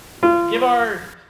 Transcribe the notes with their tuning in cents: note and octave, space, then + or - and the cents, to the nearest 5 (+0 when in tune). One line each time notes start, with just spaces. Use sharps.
F4 -30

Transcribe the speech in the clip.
Give our,